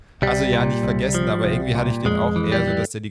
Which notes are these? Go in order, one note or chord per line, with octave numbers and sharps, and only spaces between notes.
C2 G3
A#2
C2
F3
C2
A#2
F2 G#3
E3
G3
E3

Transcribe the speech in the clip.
Also ja, nicht vergessen, aber irgendwie hatte ich den auch eher so, dass der die